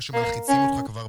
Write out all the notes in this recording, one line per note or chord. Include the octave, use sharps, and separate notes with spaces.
A#3
C#4